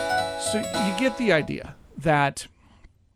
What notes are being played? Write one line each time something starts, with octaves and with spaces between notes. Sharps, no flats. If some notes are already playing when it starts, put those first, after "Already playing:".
Already playing: E3 C#4 E4
F#5
E5
E5
C#5
E3 C#4 E4 E5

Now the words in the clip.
so you get the idea that